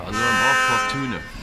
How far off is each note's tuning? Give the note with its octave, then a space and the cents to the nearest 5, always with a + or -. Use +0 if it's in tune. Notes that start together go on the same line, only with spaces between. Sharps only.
G#3 +30 C4 -20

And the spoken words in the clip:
Also man braucht Fortune.